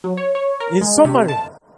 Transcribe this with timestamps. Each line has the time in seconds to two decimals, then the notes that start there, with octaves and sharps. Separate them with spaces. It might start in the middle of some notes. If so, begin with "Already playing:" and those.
0.04 F#3
0.17 C#5
0.35 C#5
0.60 A#4
0.81 G#3
1.05 C3
1.28 A5